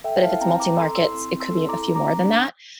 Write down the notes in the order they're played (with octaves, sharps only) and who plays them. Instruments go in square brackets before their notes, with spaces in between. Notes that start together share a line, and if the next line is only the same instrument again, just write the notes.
[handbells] A4 E5 G5
E4 F5 A5
C4 G5 A#5
C4 A#5 D6
A4 C6 E6
E4 C6 E6
C4
C4
C6 E6
A4
E4 A#5 D6
C4
A#5 D6
C4
D4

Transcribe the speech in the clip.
But if it's multi markets, it could be a few more than that